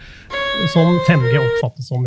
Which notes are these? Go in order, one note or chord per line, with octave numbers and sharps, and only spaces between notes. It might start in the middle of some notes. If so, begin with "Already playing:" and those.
C#5
C5
A#4